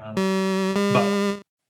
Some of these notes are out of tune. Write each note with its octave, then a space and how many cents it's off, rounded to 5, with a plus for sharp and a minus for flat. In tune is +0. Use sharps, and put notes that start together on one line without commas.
G3 -45
G3 +45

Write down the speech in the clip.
Um, but